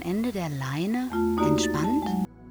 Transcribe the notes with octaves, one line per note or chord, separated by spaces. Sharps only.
E2 A3 F4 A5
A#3 D#4 F#4 G4 D5 A#5
A6
A5
F#3 G#3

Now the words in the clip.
Ende der Leine entspannt